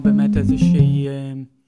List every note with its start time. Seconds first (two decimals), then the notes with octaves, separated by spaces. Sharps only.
0.05 G#3
0.35 G1
0.49 C4
0.61 F3
0.79 C#3